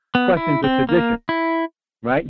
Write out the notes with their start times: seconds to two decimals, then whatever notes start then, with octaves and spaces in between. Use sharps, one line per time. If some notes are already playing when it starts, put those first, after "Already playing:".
0.15 B3
0.37 E4
0.64 C4
0.89 A#3
1.29 E4